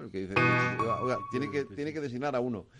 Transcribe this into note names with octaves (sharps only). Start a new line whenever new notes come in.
B2 E3 D#7
C#6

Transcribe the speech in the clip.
El que dice, oiga, tiene que, tiene que designar a uno.